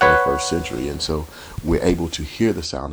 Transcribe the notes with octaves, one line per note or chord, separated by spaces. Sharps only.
B4 C#5 F#5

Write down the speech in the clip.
21st century. And so we're able to hear the sound